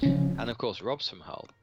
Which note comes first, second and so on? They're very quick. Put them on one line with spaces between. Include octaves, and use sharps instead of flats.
C#4 C#3 F3